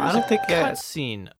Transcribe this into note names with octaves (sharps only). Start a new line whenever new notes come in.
G5